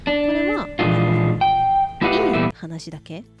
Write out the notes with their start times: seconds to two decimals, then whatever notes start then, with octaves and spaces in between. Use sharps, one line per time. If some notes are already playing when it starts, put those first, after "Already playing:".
0.07 D4
0.79 A#2 E3 F3 G#3 D4 F4
1.41 G5
2.01 A3 E4 F4 G4 B4 F#5
2.33 A#2 E3 G3 A3 B3 E4